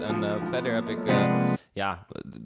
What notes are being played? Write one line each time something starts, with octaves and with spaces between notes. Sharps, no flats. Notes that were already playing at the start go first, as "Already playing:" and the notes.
Already playing: A3 B3
F3
F3
B3
A#3
A#3
A3
F#3
C3 F3 G3 G#3 B3 D4
G3
A#3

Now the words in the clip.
En eh, verder heb ik, eh, ja,